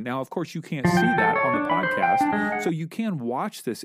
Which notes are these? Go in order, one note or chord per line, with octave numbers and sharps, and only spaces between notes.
F3
G5
A4
C#5
D4
B5
C5
G5
D4
G#3
F#5